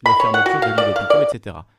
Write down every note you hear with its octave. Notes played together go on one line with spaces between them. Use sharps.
B5
C#5
F#5
F#4
F5
D5
F5
D5